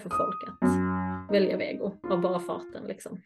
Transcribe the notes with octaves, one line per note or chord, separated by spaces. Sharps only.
D#6
F#2
D#4
F4